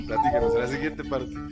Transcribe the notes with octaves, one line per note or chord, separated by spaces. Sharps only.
A5
F#5
D5
A#4